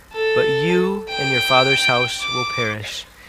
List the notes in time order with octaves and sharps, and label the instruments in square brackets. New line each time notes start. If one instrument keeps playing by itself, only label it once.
[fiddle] A4
G5
D6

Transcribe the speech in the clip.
but you and your father's house will perish.